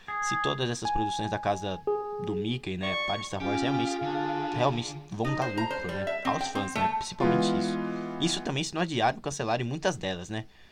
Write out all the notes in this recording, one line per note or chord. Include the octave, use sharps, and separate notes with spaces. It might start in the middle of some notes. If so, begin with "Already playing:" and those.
G#4
G#5
G#4
D5 C#6
C#4 F4 G4 G#4
D3 D4
D#4
C5
A#5
C5
G3
E5
C4
G5
C4
A3
E3 G#3 B3 F4